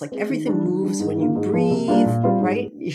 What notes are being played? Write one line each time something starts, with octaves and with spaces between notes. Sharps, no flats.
G#3 C4
D#3
G3 D4
D#3
G3 D4
G#2
D#3 A#3 F4
G#2
F3 G#3
C3
G3 A#3 D4 F4
A#2
G3 C4 F4
G#2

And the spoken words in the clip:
Like everything moves when you breathe right?